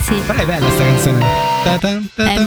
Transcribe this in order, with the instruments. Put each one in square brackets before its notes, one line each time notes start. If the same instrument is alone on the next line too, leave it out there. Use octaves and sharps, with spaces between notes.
[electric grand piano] D2
[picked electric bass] D3 [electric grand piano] F#3 E4 G4 [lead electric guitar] F4 C5
[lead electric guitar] C2 A#5 [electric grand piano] B4 D5 E5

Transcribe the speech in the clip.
sì. però è bella sta canzone Ta-ta, È ta-ta.